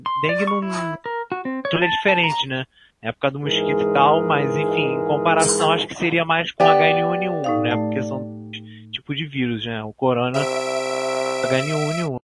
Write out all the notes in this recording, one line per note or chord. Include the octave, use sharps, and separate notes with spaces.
C6
D5
C#6
E4
A#4
F#4
C4
C#5
A5
A5
A#5
G#2 E3 G#3 G#4 A#4
B3 G4 D5
A2 D#4 F5
A3
C3 E5 D7